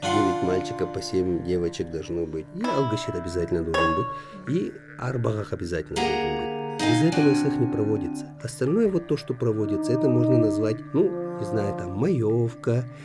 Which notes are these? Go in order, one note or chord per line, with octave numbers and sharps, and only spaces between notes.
D4 F4 F#5 C6
E4
C#5
A#3 G4 G#4 F#5 A#5
D#4 D#5 F5 G#5
C4 D4 F#4 G#5
D#4
F3